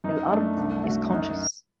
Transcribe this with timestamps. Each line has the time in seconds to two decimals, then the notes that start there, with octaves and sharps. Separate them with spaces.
0.04 F#2 D#4
0.30 A3 D4
0.57 C2 D4
0.84 A3 F#4
1.10 F#2 D#4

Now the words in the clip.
الأرض is conscious